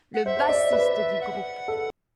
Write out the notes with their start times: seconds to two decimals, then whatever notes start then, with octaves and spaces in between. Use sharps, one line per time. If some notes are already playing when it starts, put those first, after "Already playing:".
0.14 F#5
0.26 C5 E5
0.37 C5
0.49 D5
0.73 B4
1.21 F#5
1.68 A4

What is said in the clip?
le bassiste du groupe.